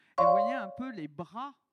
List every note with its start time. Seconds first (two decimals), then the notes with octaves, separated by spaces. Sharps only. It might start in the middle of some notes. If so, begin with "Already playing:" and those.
0.18 C#5 D5 F5 C6 C#6